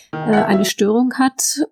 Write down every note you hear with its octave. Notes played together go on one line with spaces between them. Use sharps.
D#3
F#5
E5
F#3 E5